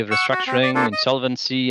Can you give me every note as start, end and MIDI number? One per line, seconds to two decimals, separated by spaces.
0.11 0.26 78
0.11 0.26 85
0.11 0.26 88
0.32 0.43 66
0.47 0.57 60
0.63 0.71 74
0.75 0.86 58
0.75 0.86 62
0.75 0.86 65
0.75 0.86 69
0.93 1.02 75